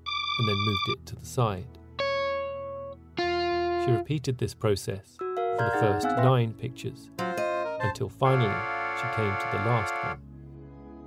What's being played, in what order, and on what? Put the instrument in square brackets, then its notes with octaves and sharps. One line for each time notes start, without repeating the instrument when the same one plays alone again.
[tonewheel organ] D6
[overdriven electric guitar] C#5
F4
[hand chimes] F#4 E6
A#4 F5
D5 A#5 C6 F6 G6 G#6
D#4 G#4 F#5 A6
B3 C4 F5 G#5 E6 F#6
B4 E5 G5 C6 A#6
[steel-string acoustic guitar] F#3 [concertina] F4 C5
[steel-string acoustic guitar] D#5
[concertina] A#4
C5 A5
[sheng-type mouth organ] F4 A4 C#5 D5 F5 F#5